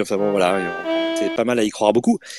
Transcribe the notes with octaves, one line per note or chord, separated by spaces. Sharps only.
D#3
G4
E4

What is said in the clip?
Enfin bon, voilà, on, on, était pas mal à y croire beaucoup.